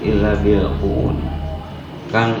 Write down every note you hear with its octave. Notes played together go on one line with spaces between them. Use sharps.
F1 D#2 D3